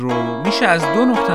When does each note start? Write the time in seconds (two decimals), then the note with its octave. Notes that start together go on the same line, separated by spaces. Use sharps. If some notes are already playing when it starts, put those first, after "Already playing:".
0.09 A#3 C#4 E4
0.45 A#3 C#4 E4
0.80 A#3 C#4 E4
1.14 A#3 C#4 E4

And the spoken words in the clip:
رو میشه از دو نقطه